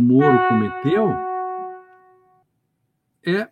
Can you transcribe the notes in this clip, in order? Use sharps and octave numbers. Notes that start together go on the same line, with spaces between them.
F#4
F#4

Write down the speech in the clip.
Moro cometeu é